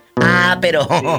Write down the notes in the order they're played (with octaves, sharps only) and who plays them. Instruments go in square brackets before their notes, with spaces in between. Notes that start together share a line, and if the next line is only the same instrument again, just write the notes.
[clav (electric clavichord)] B1 B2